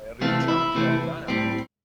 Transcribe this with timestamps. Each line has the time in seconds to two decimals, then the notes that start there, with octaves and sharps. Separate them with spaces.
0.21 C3 E3 A3 C4 F4
0.48 E4
0.75 C3 E3 A3 C4
1.28 A2 G3 C4